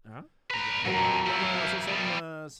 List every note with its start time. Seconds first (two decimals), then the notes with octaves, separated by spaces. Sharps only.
0.51 B4 A#5
0.86 F2 G#2 F#3 A#4 A#5
1.26 F3 E4
1.88 B2 G3